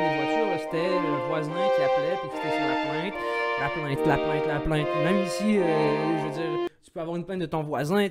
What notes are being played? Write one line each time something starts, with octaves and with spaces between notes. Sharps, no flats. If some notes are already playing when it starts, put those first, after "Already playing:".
Already playing: D#4 A#4 D#5 G5
D4 F4 C5
G4 C5 G5
D#4 A#4 F5 A5
F4 A#4 D5
A#3 D#4 G4 A#4
F4 C5 D#5
A3 D#4 G4 C5
F4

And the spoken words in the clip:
des voitures, c'était le voisin qui appelait puis qui était sur la plainte, la plainte, la plainte, la plainte. Et même ici, euh, je veux dire, tu peux avoir une plainte de ton voisin,